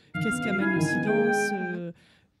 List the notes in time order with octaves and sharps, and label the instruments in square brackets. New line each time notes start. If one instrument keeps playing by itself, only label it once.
[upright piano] D#3 [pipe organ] F5
[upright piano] B3
F#3
[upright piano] E4 [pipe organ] G#5
[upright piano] D#3
B3
[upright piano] G#3 [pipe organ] G5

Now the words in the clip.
qu'est-ce qu'amène le silence euh,